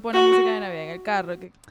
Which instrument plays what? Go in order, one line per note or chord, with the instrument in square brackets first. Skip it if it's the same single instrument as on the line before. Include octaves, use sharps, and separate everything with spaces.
[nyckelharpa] F#4